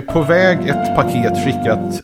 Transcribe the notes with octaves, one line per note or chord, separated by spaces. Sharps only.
A1 E5
G2 F3 A#3
G1 F5
G2 D3 F3 A#3
G1
G2 F3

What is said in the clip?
på väg ett paket skickat